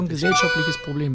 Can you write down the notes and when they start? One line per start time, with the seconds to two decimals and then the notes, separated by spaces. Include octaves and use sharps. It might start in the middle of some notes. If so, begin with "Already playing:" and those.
0.24 F#5
0.32 D6
0.39 B4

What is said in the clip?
auch ein gesellschaftliches stimmt. Problem,